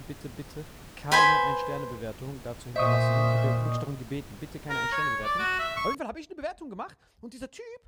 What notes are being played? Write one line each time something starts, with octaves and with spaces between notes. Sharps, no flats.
B4 C5 G#5 B5
A#2 C5 D#5 E5 C#6 D#6
A#4
C#5
D5
F#4
E5
C#6